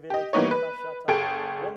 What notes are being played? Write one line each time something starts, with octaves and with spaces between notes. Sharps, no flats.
G4 D#5
E3 G3 A#3 B3 D#4 C#5
B4
F#1 G#4 A4 G5 D7